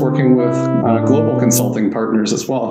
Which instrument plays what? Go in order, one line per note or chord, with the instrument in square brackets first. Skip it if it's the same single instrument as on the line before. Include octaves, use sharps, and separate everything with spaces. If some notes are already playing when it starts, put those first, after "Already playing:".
Already playing: [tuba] D3 [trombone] C4
[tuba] C3 [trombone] E4
[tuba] A2 [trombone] D4
[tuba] B2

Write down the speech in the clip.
working with uh, global consulting partners as well,